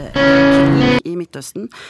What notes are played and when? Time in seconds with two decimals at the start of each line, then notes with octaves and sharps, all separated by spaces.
0.16 C#3 E3 C#4
0.81 B3